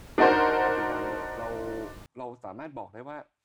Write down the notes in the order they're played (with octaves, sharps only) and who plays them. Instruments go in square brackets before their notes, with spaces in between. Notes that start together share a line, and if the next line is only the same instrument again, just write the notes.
[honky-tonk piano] D4 D#4 F#4 A#4 C5